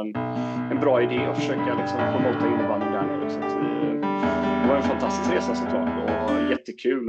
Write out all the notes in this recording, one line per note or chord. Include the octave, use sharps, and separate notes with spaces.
B1
B2
B2
B1
B1
B1
D3
G2
G2
A1
D3
G2
D5
G4
D3
A3
G4
D3
D3
G3
E2
G3
E2
E2
G3
E2
B3
E2
E2
E2
D4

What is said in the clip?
en, en bra idé att försöka liksom promota innebandyn där nere. Så att, eh, det var en fantastisk resa såklart och jättekul